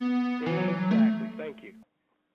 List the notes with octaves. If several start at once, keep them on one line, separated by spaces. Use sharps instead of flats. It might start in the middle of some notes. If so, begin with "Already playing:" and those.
Already playing: B3
E3
F#3
E3
F#3
A3